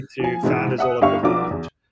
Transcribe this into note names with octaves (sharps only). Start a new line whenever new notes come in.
F3 G#5
G#2 B2 E3 G#3 B3 E4
E5 F#5 D#6
G1 G4 E5 F5 C#6
B1 F3 D4 F4 F#4 D6
E2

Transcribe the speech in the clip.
To founders all over the world.